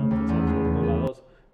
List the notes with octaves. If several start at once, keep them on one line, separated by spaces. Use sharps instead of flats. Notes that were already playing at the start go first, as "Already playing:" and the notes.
Already playing: C#3 A3
D#2
E2
G#3
B2
B3